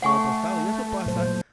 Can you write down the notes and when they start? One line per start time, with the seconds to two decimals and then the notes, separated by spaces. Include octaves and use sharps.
0.02 A3 F#5 G#5 C#6
1.06 A#2 F#3 C5